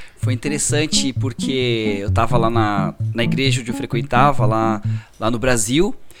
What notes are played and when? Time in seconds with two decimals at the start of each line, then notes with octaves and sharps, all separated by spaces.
0.23 A2
0.46 G#3 C#4
0.69 B2
0.92 G#3 C#4
1.16 A2
1.38 F#3 B3
1.62 B2
1.85 A3 C#4
2.08 F#2
2.31 C#3 F#3
2.54 G#2
2.77 D#3 G#3
3.00 A2
3.23 E3 A3
3.46 B2
3.69 A3
3.73 C#4
3.93 C#3
4.16 G#3 C#4
4.39 B2
4.62 G#3 C#4
4.84 A2